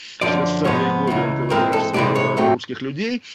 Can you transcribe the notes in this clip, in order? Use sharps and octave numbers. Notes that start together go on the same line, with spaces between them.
F#2 D3 F3 D5
G#2 F3 G#3 B3 C#5
C#2 C#3 E3
G#2 E3 G#3 C4 A#4
A4
C2 C3 E3 G#3 D5
C#5
A2 F#3 A3 C4